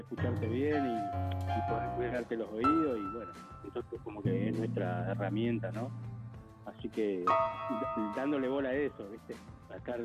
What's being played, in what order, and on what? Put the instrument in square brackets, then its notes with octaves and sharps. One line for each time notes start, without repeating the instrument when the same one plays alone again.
[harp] D#1 G2 G#6 A#6
D7
F5 G5 E6 F#6 G#6 A6
F#2
D5 F5 G5 G#5
B1 D4 F6
[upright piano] E6
[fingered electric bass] A#2 F3 G#3 B3
[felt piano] E5 A#5 C#6 D#6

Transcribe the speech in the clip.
escucharte bien y, poder cuidarte los oídos y bueno, entonces como que es nuestra herramienta, ¿no? Así que dándole bola a eso, ¿viste? Tratar